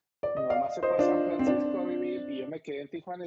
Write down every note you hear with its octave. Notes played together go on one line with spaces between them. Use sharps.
D5
D#5
D5 F5
C5 D#5
D4 F4
C4
D4